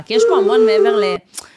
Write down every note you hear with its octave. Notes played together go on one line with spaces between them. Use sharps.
A4
A#4
F#4
G4
G#4
A4
G4
G#4